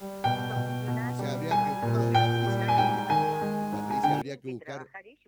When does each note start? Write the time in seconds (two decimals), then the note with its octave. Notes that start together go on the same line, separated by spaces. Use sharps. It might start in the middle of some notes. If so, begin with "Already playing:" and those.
Already playing: G3
0.24 B2 G5
0.56 B2
0.88 B2
1.19 G3
1.51 G3 G#5
1.82 A#2
2.14 A#2 G5
2.46 G3
2.68 G#5
2.78 G#2 G5
3.09 D#3 G#5
3.41 G#3
3.72 G#2
3.91 G#5
4.04 D3 G5